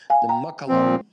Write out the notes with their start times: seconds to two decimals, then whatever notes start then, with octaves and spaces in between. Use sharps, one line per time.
0.10 F5 G#5
0.29 G5 A#5
0.68 A#2 F3 C4